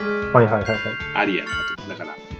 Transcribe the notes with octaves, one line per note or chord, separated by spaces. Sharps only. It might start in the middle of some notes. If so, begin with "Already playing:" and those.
Already playing: G#3 C#6 F6 G#6 B6 D#7
G6 C7 F7
C#6 F6 A6 C#7 F#7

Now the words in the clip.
はいはいはいはい。ありやなと。だから、